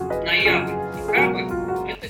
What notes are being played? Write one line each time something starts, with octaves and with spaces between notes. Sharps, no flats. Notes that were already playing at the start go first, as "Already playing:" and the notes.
Already playing: F2 C#3 F#3 F4 F#4 G#4
B4 D#5
F2 C#3 F#3 F4 G#4
G#4
C#2 B2 F#3 F#4 A#4
F#4
F4
F#4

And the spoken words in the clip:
ноябрь, декабрь, это